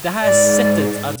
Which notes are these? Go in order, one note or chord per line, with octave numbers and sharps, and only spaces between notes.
G#2 D5